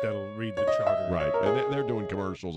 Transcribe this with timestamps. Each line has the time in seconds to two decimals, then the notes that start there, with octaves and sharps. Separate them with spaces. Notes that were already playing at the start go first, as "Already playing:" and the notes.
Already playing: C#5
0.57 C#5
0.67 D#5
0.87 E5
1.20 C#5
1.34 A#4
1.46 G#4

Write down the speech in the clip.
that'll read the charter. Right, and they- they're doing commercials